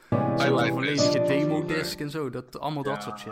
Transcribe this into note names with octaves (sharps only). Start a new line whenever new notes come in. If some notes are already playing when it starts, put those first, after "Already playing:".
C3 E3 G3 G#3 B3 C#4
F3 G3 D4 D#5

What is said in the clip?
zo'n Highlight volledige van demo-disc en zo. Dat, allemaal dat soort shit.